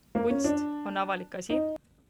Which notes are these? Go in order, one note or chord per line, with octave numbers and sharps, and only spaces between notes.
A#3
C#4
D4
D#4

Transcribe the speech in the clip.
kunst on avalik asi,